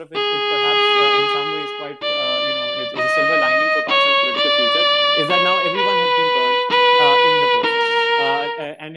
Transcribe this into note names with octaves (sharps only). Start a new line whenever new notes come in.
G#4
D5
D#5
C#5
D5
C#5
B4
B4
A#4